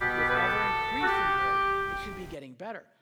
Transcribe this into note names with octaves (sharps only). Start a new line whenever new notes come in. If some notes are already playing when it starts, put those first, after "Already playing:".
Already playing: B2 G3 B3 G4
B4
A4
F#4
G4